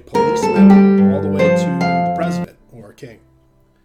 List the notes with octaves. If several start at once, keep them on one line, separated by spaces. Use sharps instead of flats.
D2 A#4
A4
G3
G4
G2
F3 C5
F2 F5
F3